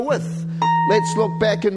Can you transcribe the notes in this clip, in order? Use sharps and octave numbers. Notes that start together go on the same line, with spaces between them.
E3
A#5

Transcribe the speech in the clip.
with. Let's look back in